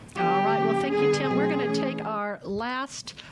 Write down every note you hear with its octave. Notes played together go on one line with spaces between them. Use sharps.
D3 G3 B3 G4
C#3 F3 A#3
D3 G3 B3 G#4
B2 F#3 A3 C4 G#4
E3 A3 C#4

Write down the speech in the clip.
All right. Well, thank you, Tim. We're going to take our last